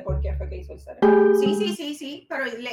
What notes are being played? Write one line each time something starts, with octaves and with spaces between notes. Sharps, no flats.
C#2
A3 G4 G#4 B5 G6
G#3